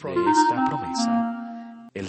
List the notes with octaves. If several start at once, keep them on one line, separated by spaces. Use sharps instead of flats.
F4
D#4
D#4
C4
A#3